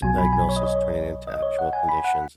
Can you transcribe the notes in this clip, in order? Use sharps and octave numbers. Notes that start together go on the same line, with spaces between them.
B1 B2 F#3 G#5
B5
G#5
C#5
D#5
C#5
D#5
C#5
F#5
G#5
B5
F#5